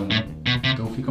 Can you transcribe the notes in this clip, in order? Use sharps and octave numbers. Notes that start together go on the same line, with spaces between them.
A2
B2
C3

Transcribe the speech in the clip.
um. Então fica